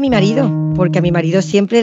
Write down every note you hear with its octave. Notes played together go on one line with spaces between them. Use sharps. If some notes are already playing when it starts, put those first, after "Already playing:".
D#3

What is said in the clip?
mi marido, porque a mi marido siempre